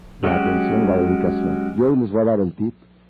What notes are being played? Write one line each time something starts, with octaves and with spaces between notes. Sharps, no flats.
F#3 G#3 C#4 F#4 G4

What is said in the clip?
la atención y la dedicación. Yo hoy les voy a dar el tip,